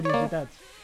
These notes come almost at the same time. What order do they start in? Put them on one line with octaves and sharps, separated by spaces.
C#5 D5 A#3